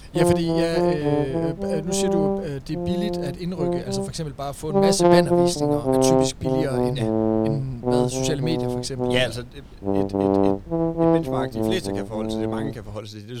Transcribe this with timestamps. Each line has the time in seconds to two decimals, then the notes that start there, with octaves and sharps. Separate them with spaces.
0.15 F3
0.45 E3
0.73 F3
1.01 D3
1.30 E3
1.58 G3
1.86 G3
2.72 F3
3.57 F3
3.85 G3
4.71 G3
5.00 F3
5.27 F3
5.56 D3
5.85 C3
6.42 C3
6.69 B2
6.98 A2
7.84 B2
8.12 C3
8.40 B2
8.98 B2
9.83 G2
10.12 G2
10.69 E3
10.96 E3
11.24 C3
11.53 A2
11.82 G2
12.10 A2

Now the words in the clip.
Ja, fordi ja, øh, øh, nu siger du, øh, det er billigt at indrykke, altså for eksempel bare få en masse bannervisninger, er typisk billigere end... Ja end hvad, sociale medier for eksempel? Ja, altså et, et, et, et benchmark, de fleste kan forholde sig til, mange kan forholde sig til, det er